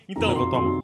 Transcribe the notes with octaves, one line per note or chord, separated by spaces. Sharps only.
F2 C3 D#3 F#3 A#5
C6
C3 D#3 F#3 C6